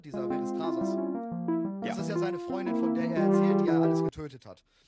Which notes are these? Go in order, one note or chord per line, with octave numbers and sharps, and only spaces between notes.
G#3 F4
C4
C4
E4 F4
G3
C#4
A#3
F3
E4
G3
A#3
E3
F4
F4
C4
A#3 E4
E4
E3
G3 F4
F4
G#4
E3 E4
G4